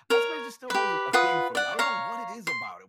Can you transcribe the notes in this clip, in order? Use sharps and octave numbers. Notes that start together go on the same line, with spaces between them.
A#4 C#5
G4 B4
F4 B4 F#5 D#6
D5 F#5
C#5 F5 A#5
C6